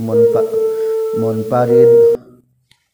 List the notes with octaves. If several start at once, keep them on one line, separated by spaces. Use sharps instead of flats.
A#4
A4
A4
B4
A#4